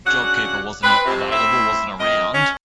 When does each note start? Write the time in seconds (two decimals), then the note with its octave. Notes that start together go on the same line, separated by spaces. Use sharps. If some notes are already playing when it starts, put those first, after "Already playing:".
0.06 C#3 F#3 D4 F#5
0.82 C4 B4
1.05 F2 C3
1.31 A2 C4 E4 E5
1.99 F2 A#4 D#5
2.34 C#4